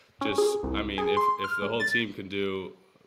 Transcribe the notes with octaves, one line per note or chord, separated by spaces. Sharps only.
C#4
G#4
C2
G#4
C6
F6
G#3
A6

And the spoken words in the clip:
just I mean, if if the whole team can do